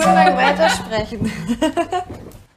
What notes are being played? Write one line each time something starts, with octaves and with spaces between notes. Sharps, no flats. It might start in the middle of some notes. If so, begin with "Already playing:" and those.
F#3 F#5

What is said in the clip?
Wir können stundenlang weitersprechen.